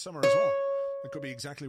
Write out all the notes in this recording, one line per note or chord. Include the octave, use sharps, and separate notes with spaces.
C#5